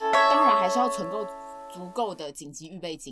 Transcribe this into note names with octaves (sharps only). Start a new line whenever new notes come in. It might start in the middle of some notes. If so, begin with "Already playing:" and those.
Already playing: C#4 E4 A4
C#5 E5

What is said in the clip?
当然还是要存够。足够的紧急预备金。